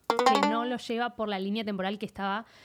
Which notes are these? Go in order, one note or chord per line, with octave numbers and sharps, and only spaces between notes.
A#3
B3
C4
C#4
D4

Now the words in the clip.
que no lo lleva por la línea temporal que estaba